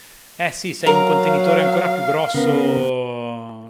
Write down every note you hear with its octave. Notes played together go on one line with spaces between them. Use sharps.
F#3 A#4 F5
C#3 B3 A#4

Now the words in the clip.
Eh sì, sei un contenitore ancora più grosso.